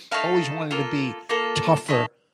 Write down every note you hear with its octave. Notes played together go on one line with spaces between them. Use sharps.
A3 D#4 A4 F5
A#3 F4 A4
A#3 F4 A4
A3 D#4 A4